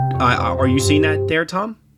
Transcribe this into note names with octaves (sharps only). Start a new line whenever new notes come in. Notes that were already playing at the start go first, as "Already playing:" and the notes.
Already playing: C3 G5
F2 C#5
F2 C5
G2 C5
G2
G2